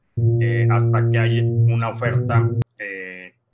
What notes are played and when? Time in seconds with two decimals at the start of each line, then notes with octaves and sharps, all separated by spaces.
0.17 A#2
2.05 B2
2.29 A#2